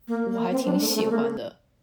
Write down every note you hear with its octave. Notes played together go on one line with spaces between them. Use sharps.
A#3
A#3
C4
D4
A3
A3
A#3